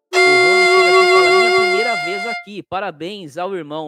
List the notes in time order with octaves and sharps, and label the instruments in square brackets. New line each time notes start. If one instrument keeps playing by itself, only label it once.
[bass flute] F#4 [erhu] F5